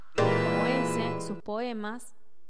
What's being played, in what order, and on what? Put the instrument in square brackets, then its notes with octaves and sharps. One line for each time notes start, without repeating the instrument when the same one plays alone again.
[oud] A#2 [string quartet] E3 B4 E6 [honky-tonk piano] G#3 G4 D5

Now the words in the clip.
Como ese, sus poemas